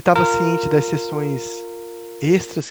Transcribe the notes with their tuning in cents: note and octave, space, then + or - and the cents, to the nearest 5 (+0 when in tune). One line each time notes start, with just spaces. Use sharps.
F4 +0 A#4 -20